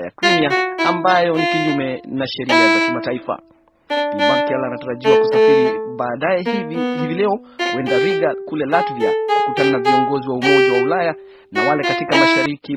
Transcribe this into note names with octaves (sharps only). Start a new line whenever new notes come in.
F4
F#4
E4
F4
F4
E4
D4
D4
A3
A3
A#3
B3
F4
G4
G#4
A4
G#4
G4
G#4
G4
F#4
F4
E4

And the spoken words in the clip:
ya Crimea ambayo ni kinyume na sheria za kimataifa. Bi Merkel anatarajiwa kusafiri baadaye hivi, hivi leo kuenda Riga kule Latvia kukutana na viongozi wa Umoja wa Ulaya na wale katika mashariki